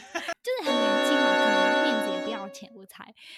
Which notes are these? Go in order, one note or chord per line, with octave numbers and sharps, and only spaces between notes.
B2 C4 D4 C#5